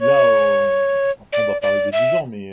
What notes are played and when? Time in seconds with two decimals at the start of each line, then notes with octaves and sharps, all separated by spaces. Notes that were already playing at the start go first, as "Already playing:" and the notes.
Already playing: C#5
1.33 D5
1.62 D5
1.92 E5